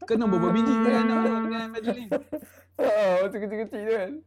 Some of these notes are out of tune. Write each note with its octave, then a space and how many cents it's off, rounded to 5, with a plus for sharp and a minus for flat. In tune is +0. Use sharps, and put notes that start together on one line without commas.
A3 +35